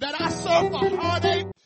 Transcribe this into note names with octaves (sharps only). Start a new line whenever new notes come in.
E2 B2 F#3 E4
G4
G4
F#4
G2 F#3 E4
G4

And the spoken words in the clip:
that I suffer heartache